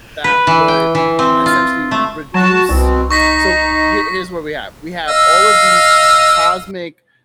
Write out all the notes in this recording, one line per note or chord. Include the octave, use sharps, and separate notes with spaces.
B4
E3
G5
E3
C4
F4
A3
F#3 F#4 A5
C2 B2 C4
D#4 C#6 A#6 B6
D#5 F5 E6